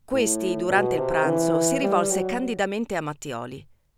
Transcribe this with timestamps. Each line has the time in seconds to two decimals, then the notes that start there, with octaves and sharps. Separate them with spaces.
0.13 A2
0.69 B2
0.97 C3
1.25 E3
1.82 G3
2.11 F#3